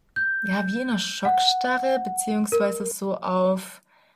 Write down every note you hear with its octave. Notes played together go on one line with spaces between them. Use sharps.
G6
F#5
A#4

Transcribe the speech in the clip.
ja, wie in einer Schockstarre, beziehungsweise so auf,